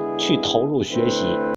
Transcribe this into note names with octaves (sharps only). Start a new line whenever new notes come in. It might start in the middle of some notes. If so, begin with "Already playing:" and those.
Already playing: D3 G#3 B3 E4 G#4
D3 A3 C4 E4 B4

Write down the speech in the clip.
去投入学习。